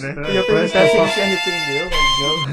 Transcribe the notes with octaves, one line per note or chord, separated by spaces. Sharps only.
B4
E4 A#4
F5 A5
C6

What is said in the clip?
né? É, Eu ia perguntar eu se ele se arrependeu, mas não.